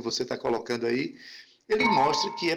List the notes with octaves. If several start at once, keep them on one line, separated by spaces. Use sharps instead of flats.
A5 A#5 C6 C#7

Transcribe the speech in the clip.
você está colocando aí, ele mostra que é